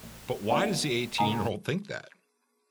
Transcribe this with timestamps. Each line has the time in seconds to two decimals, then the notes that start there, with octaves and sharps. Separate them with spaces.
0.03 A#1
0.49 G#3 A#3 B3 D4 F4
1.18 C#3 B3 D#4 G#4 A#4